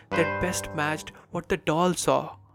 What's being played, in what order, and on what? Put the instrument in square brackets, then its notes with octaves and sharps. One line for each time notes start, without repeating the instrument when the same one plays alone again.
[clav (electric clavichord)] G2 B4 C5